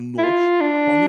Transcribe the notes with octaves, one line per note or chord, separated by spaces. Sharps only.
E4
F4
D4